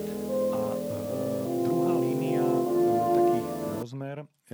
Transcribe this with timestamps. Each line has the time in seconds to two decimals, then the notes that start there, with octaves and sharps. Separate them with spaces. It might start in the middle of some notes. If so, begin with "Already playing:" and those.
Already playing: E2 D3 G#3
0.28 C5
0.67 D5
1.06 C2 C3 E3 A3 C4
1.45 F4
2.23 F4
2.63 E2 D3 A3 D4 F4
3.41 E4